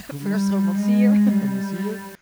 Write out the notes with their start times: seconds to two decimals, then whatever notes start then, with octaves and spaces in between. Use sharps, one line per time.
0.21 G3
0.76 G#3
1.30 G3